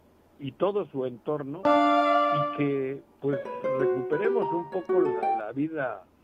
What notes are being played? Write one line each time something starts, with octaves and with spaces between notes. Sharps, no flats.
D4 D5 F5
C#5
B4
C5
F#4
B4
G4
A#5
C#5
F#4
A4
G5